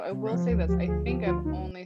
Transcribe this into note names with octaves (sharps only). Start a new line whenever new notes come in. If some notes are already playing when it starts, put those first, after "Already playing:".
C3
F3
D2
F3 G4
D2 G#4
F3 G4
D2 F4
D2 D#4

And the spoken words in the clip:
I will Frodo- say this. I think I've only